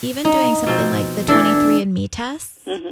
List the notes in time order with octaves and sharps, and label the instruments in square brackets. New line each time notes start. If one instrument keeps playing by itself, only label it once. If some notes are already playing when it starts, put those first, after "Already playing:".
[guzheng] D#4
[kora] B2 F3 C4
[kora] E3 E4 A4 [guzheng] D4